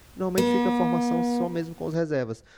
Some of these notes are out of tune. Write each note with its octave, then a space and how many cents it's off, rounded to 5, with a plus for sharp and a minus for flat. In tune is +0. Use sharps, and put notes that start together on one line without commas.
B3 -45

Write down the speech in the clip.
e normalmente fica a formação só mesmo com os reservas.